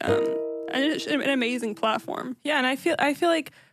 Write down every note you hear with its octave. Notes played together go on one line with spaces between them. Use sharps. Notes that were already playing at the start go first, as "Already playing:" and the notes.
E4 A#4 D#5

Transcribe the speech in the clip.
um, an, an amazing platform. Yeah, and I feel I feel like